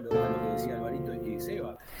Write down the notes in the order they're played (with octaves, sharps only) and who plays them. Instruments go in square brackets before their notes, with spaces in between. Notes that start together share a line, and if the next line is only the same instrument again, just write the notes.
[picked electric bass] D2 B2 A#3 [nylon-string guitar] F3 A4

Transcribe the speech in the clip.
lo, a lo que decía Alvarito y Seba,